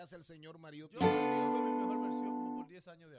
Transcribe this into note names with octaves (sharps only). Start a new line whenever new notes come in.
B3 D4 F4 A4 B4